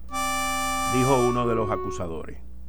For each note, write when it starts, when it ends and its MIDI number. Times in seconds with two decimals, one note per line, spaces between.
0.11 1.15 60
0.11 1.46 74
1.18 2.04 66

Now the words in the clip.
dijo uno de los acusadores.